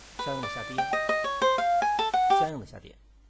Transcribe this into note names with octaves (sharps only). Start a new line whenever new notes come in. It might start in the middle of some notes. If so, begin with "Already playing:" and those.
B4
D5
G5
D#5
D#5
C#5
C5
F5
G#5
A4
F#5
G4